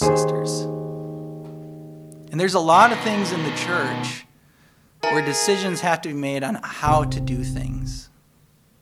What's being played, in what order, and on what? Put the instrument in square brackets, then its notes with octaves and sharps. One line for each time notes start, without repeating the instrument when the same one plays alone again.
[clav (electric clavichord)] D#2 G#4 C5 G#5
[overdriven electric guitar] B2 D#3
[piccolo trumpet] G#4 [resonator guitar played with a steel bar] A#4 [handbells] E5 G#5 A#5
[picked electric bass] D1 G#1 C3 C4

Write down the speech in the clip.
sisters. And there's a lot of things in the church where decisions have to be made on how to do things,